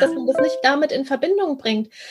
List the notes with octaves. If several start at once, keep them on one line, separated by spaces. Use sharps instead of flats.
E4
C5 E5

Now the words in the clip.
dass man das nicht damit in Verbindung bringt.